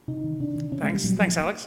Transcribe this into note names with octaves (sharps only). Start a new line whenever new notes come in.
C3 D#4
D#3
C3 D4
D#3
C3 C#4
G#3
D#3
G3
A#2 F#3
F3 F#3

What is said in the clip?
Thanks, thanks, Alex.